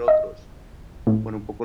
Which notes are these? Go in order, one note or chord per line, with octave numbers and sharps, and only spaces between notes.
D#5
A2